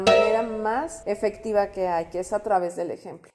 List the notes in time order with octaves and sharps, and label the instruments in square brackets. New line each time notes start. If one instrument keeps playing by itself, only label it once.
[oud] A#4 E5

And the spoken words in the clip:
manera más efectiva que hay, que es a través del ejemplo.